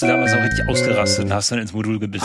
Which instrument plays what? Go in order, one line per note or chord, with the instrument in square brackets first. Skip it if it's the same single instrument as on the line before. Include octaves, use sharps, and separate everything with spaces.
[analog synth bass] E4 [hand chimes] C#5 F#5 D7
[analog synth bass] A2 [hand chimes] G6 A#6
[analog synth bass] A1
[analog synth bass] B2 [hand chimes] C5 C#5 C7
[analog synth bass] G2
G2